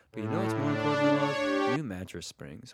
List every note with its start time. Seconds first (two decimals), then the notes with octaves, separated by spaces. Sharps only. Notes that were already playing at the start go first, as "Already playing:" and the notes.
0.12 A2
0.55 D4
1.10 C#5
1.41 G4